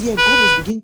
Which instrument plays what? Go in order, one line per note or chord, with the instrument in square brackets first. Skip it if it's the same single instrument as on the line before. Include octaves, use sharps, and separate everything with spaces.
[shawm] B4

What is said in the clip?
year, God was beginning